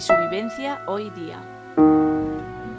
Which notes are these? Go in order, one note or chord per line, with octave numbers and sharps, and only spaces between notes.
E5
D#3